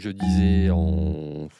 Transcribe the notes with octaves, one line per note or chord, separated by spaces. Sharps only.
E2 F#3